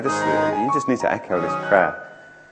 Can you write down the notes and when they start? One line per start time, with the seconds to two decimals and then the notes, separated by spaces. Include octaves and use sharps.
0.05 G#2 D#3 G#3 D#4 G#4 D#6
0.21 A#5
0.37 A#5
0.53 G#5
0.69 C#6
1.00 A#5
1.32 D#3 F#3 C#4 D#6
1.48 D#6
1.63 F#6
1.79 D#6